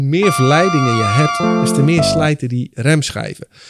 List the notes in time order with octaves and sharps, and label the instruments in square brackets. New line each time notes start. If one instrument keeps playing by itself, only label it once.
[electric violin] F5 D6
[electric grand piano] F3 A3
G1 E5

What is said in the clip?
meer verleidingen je hebt, des te meer slijten die remschijven.